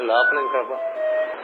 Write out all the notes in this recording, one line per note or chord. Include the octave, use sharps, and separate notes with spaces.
F#6
C6
E5
D#5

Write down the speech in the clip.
లోపల ఇంకా